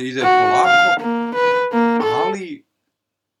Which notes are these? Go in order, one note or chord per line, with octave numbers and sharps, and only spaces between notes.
F#4
F5
A#3
B4
A#3
A4